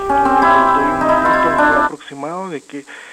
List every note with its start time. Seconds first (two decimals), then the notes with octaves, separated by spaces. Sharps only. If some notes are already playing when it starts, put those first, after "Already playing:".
Already playing: G4
0.09 C#4
0.25 C4
0.42 E4
1.01 D#4
1.09 E4
1.25 F4
1.33 E4
1.58 D4